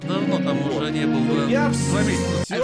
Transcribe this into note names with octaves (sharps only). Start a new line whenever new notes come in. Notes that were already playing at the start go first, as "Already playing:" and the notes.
Already playing: C3 D#3 F#3 C#4 C#5
C#4 C#5
D#2 D#3 A#3 D#4 F4 F5
G#4 G#5
F2 C#3 F#3 A#3 C#4 A#4 A#5
C5 C6